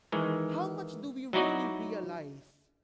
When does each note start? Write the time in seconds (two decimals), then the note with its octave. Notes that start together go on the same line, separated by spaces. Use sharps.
0.12 D#3 E3 G#3
1.33 F#3 D#4 E4 F#4 D5 D#5